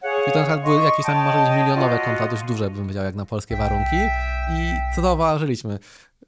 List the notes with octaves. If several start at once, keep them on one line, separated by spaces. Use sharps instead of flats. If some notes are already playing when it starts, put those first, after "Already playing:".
G#4 C#5 F5 F#5
D#5 C6 C#6
C#5 D#5 G5 A5
F4 F#4 D#5
B1 E5 G5